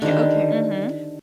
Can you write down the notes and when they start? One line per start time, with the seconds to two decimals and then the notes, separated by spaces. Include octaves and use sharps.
0.02 D3 D#3 G3 C5